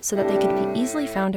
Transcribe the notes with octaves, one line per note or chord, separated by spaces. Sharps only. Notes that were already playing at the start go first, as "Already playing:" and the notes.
C2 A2 C3 G3 D4 G4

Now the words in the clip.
so that they could be easily found